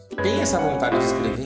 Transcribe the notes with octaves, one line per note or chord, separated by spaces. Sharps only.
F#2 G#3 C#4 B4 G#6
F#1 F#5
A2 C4 F4 G4 C5 D#5 E5